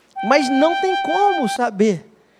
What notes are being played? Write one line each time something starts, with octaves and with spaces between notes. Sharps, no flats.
G5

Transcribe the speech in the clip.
mas não tem como saber